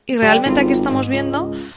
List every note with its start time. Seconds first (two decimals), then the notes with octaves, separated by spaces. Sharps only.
0.22 D3 G3 G4
0.46 G#1 C4 F4
0.89 G#2
1.13 C#2